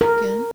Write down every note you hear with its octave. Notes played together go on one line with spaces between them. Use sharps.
A#4